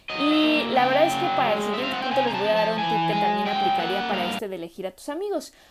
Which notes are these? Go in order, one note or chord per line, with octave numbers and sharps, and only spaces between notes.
F#3 D#5
E5
A#3
C#3 G5
F#3
G#3
C4 E5
F5
F#5
G5
C3 G#5
A#5
A5
F3
A5
E3 G#5
G#3 G#5
F#3 G5
A#3 F#5
G3 F5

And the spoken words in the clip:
Y la verdad es que para el siguiente punto les voy a dar un tip que también aplicaría para este de elegir a tus amigos,